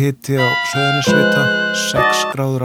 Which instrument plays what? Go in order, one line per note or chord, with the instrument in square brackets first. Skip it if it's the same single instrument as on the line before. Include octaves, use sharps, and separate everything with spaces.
[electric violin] F5 B5
F5 G5
[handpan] F3 G#3 B4 [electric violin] C5 F#6
[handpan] F#4 D5 D#5 [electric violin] A5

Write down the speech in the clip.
hitti á Söðanesvita, 6 gráður